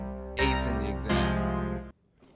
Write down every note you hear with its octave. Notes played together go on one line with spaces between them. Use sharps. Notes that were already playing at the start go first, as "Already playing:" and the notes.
Already playing: C2 C3 G3
C2 C3 G3 A#5
C2 C3 F3 G#3 C6